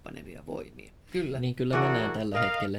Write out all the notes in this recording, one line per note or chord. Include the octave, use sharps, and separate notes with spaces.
E3 F#3 D4 F#4 G#4 A#4
A#4 D#5 F5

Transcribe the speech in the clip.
panevia voimia. Kyllä. Niin kyllä mä näen tällä hetkellä,